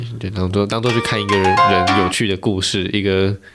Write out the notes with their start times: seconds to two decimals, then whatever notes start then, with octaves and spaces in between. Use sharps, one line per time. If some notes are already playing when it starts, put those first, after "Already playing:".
0.86 A#4 D6
1.29 A#5 C6
1.44 G#5
1.57 C5 F5 F#5 C6
1.87 C#4 D4 E4 F#4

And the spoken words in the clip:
对，当做当做去看一个人有趣的故事，一个